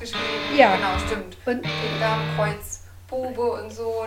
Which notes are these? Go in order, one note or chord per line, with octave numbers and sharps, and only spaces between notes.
G#3 D4
D#3 D5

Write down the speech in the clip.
geschrieben. Ja. Genau, stimmt. Und Pik Dame, Kreuz, Bube und so.